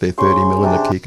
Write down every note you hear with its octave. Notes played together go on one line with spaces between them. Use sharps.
C#3 C5 C6 C#6
C3 D4